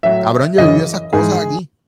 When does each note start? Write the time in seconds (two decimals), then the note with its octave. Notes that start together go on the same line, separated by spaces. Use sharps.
0.03 A2 F#3 E5
0.58 F#2 C#3 E3 D#5
1.13 G#2 E3 G#4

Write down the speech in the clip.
Cabrón, yo viví esas cosas aquí,